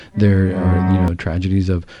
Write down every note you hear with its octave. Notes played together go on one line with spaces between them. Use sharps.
G3
F#2 F#3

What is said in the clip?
There are, you know, tragedies of